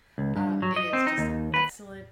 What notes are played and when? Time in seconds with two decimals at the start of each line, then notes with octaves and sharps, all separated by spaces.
0.18 C#2
0.36 G2
0.62 F#3
0.76 D#5
0.93 C4
1.07 D#4
1.18 D#2
1.54 B4